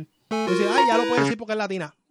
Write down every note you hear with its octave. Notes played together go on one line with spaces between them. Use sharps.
A3 A4 G#5
F4 F#4 A#4
A#5
E4 B4
C#3